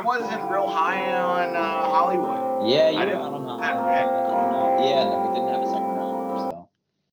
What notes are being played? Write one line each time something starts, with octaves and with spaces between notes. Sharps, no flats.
D3 G3 F4
F4
E4
E4
D3 G3 C4
A#3
A2 G3 C4
D4
D4
A2 G3 C4
A#2 A3
A#2 A3 A#3
C4
A#3
A2 G3 A#3
C4
E4
F4
A2 G3 A#3
C4
A2 G3 C4
E4
D4
A#3
A2 G3 C4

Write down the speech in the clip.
wasn't real high on uh, Hollywood. Yeah, you were out on Hollywood. I don't know. Yeah, and then we didn't have a second rounder, so